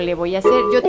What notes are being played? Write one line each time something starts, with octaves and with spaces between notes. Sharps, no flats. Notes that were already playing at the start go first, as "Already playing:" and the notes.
Already playing: A#4
F4 G#4 B4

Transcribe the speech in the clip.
le voy a hacer, yo es